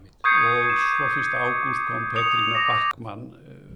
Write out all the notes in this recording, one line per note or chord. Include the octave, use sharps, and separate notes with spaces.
C#6 D#6 G6 G#6 C7 C#7
D6 E7
C#6 D#6 C#7 F7
D6 A#6